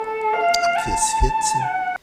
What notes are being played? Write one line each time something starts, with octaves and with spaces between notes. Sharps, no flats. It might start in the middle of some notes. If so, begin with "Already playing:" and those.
Already playing: A4
F5
A5
F#5